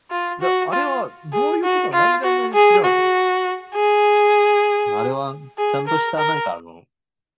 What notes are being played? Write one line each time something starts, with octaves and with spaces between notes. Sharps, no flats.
F4
F#4
F4
G#4
F#4
F4
F#4
G#4
F#4
G#4
G#4
A#4
A#4